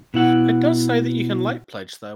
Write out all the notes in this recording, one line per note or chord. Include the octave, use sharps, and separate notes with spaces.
B2 E4 F#5